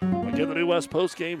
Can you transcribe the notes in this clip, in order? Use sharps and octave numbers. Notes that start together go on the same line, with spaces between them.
F#3
F4
A#3
C#4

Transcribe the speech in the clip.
Again, the New West Post Game